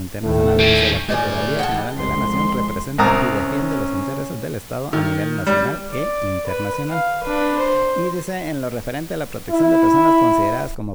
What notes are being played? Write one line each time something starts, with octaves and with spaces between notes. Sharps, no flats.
D#2 A2 A3
G3 C#4
A2 A3 G4 G#4 D5 D#5 G#5
G#4 E5 F#5 G5 A5
E3 G3
C2 F2 G#3 C6
C2 C#4 A#5 D#6
D#3
G3
D5
B4
F5
D4 B4
C5
E4